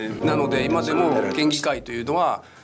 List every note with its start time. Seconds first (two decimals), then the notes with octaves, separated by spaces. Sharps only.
0.21 E2 A#2 F#3 A#3 F#4 C#5
0.90 C4 E4 G4 A4 D6 E6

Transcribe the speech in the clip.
なので今でも県議会というのは